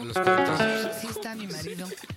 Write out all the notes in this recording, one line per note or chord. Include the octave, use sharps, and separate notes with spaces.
F#3
F#3
C#4
D#3
A3